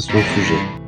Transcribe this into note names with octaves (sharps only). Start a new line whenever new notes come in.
G#2
C#3
F#2
C3
G2